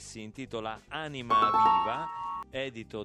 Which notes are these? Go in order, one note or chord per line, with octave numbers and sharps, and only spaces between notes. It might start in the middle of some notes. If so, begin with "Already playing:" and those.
C#6
E6
A5
A#5